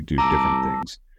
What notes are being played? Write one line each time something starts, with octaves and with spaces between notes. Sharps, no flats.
C2 A5 A#5 D6 E6 A#6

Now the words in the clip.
do different things.